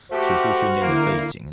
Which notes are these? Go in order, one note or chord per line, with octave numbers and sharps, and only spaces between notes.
A3 F#4 G4 C5 F6
D3 A#3 E4